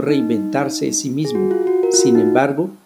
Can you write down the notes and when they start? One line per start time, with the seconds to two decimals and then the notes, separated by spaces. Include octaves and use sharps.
0.08 D#4
1.25 G#4
1.35 F#4
1.51 F4
1.67 F#4
1.83 A#4
1.93 F4
1.99 F#4
2.15 D#4